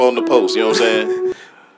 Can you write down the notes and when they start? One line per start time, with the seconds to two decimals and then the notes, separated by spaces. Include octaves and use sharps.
0.17 E4
0.30 F#4
0.44 F#4
0.57 A4
0.71 F#4
0.83 F#4
0.97 F#4
1.11 F#4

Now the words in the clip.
on the post. You know what I'm saying?